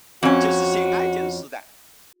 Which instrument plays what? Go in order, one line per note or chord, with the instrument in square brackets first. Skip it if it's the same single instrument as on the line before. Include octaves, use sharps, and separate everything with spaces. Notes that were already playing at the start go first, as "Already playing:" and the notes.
[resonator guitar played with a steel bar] F2 C#4 [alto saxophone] F#4